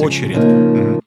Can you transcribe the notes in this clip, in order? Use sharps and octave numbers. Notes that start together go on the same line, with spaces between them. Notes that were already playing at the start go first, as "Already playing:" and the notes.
Already playing: C#3 F3 G#3
C#3 F3 A#3 D#4